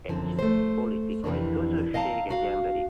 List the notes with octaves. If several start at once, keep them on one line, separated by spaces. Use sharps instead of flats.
F#2 D3 F3 C4
A3 C5
F2 C3 E3 A#3 D4
C4 D#5 F5 G5 A5 A#5
D4 F#4 F5